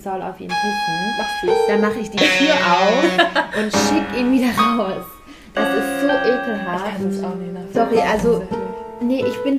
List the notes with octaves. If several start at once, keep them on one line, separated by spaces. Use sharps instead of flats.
G#5
A4 A#4 G5
F#3
C#2 G#2 G3
C#6 D#6
F3 C#4 C#5 F#5 D6 G#6
G5
G3
C4 G#4 D5 F5 A#5
A4 C#5 D5 F5 A5
E2 F3
A3 A#4 A#5
A4 B4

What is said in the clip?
soll auf ihn pissen, Machst du es? dann mache ich die Tür auf und schick ihn wieder raus. Das ist so Ich ekelhaft. kann das auch nicht nachvollziehen. Sorry, also-. Nee, ich bin